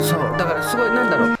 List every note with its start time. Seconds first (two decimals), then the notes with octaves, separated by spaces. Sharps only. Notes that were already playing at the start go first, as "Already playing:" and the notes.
Already playing: G#2 D#3 G#3 D4 F4
0.08 D5
0.20 D5
0.33 D5
0.44 B4
0.55 A#4
0.66 G#4
0.76 A#4
1.18 A#3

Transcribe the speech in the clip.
そう。だからすごいなんだろう。